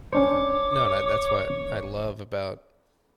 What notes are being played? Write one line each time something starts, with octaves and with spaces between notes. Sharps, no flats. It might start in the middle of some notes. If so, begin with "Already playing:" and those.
C#4 D4 C5 C#5 D6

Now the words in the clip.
yeah, no, that's what I love about